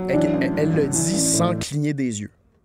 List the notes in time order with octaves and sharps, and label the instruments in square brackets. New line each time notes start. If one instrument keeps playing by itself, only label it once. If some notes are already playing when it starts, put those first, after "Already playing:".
Already playing: [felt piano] F#3
[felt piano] E3 [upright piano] D4
[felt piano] A1
G2
A1
E3
A1
A2